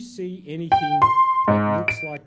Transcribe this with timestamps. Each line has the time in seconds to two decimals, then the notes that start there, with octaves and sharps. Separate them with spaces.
0.72 G5
1.02 C6
1.48 G#2
1.88 D7